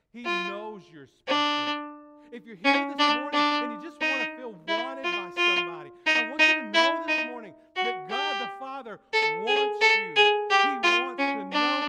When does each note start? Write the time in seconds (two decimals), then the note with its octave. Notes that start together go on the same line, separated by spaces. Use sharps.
0.25 F4
1.27 D4
2.64 C#4
2.98 D4
3.33 D4
4.01 D#4
4.68 E4
5.04 F4
5.37 F4
6.06 D#4
6.39 D#4
6.74 E4
7.08 D#4
7.76 F#4
8.10 G4
9.13 A4
9.47 G#4
9.81 A4
10.16 G#4
10.50 G4
10.83 F4
11.18 C#4
11.52 D4